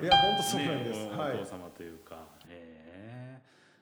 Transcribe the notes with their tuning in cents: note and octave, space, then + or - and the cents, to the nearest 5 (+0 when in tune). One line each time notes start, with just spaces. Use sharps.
G5 +25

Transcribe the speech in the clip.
いやほんとそうなんですねおはいお父様というか。へえ。